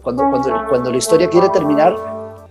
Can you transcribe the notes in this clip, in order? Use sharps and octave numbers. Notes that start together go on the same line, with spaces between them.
C#4
A3
A3
G3
A3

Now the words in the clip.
Cuando, cuando, cuando la historia quiere terminar,